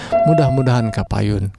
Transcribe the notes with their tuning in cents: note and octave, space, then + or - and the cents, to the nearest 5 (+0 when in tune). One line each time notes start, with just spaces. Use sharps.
E5 +40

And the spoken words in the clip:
mudah-mudahan kapayun.